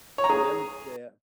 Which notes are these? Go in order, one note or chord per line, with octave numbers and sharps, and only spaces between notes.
C#5
A#5
G#4